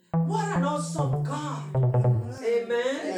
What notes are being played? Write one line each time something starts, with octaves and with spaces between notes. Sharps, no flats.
E3
F3
E3
D3
C3
D3
C3
B2
B2
B2
A2